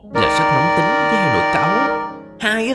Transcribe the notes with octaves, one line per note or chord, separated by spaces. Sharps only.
D#3 A#4 D5